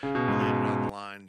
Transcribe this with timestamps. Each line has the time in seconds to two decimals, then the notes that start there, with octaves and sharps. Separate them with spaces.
0.03 C#3
0.15 B2
0.28 G#2
0.41 B2